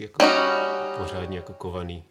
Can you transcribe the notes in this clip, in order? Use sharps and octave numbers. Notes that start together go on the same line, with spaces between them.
G3 C#4 D#4 F#4